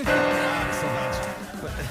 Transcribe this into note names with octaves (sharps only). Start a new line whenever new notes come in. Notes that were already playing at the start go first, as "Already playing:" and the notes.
B1 E2 D4 C5 D#5 F#6